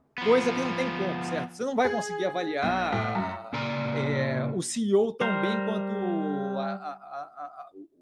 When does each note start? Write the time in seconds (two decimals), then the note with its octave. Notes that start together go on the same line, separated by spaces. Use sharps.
0.18 F3 B3
1.85 G#4
2.63 B1
2.93 A2
3.15 F#2
3.53 A#2 C#3 A#3 D5 A#5
5.21 G3 A#4 C5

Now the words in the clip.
coisa que não tem como, certo? Você não vai conseguir avaliar é, o CEO tão bem quanto, a, a, a,